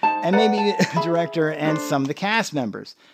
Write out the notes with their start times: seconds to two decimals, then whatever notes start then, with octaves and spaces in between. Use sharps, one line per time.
0.03 D#4 C5 A5
0.33 B4 D5 F#5 A#5
0.58 A5
0.96 G#4 E5 B5
1.65 D4 A4 C5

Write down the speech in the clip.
and maybe director and some of the cast members.